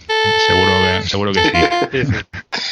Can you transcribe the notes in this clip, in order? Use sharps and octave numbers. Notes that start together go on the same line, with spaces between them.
A4
A4
F4
F4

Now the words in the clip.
Seguro que, seguro que sí.